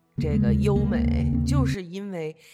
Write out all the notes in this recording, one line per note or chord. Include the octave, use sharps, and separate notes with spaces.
D#2 C#3 A#3
G#3
D#2 C#3 G#3
C#2 C3 A#3
D#2 C#3
D#2 C#3 C4